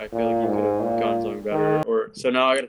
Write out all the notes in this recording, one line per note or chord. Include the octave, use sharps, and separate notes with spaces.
A#2
G#2
A#2
D#3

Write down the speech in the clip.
I feel like you could have gotten something better, or so now I got to